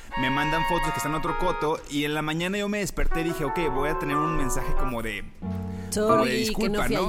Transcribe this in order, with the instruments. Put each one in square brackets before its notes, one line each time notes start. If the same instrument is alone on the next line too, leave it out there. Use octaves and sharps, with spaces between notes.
[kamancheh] C#5 A#5
[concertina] F5 D#6
G#4 A#4 D#6
[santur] F#4
E4
A4
F#3
C6
C5
D5
B3
C5
G3
[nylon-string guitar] F#2 A3
[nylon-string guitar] B2 [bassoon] E4 [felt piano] D6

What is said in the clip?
Me mandan fotos que están en otro coto. Y en la mañana yo me desperté y dije, ok, voy a tener un mensaje como de... como de Sorry, que disculpa, no fui ¿no?